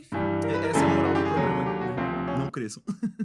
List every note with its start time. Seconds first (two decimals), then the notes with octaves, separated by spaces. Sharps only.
0.12 G2 E3 G3
0.44 A#4
0.54 B4
0.64 A#4
0.73 F#2 C#3 E3 G3 A4
0.90 G4
1.05 F#4
1.15 G4
1.25 G#4
1.36 D#2 D3 F#3
1.66 G4
1.81 F#4
1.97 D2 C3 F3 C4
2.13 C4
2.28 C#4